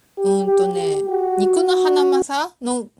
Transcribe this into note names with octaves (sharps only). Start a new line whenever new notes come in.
G4
G4
G4
F#4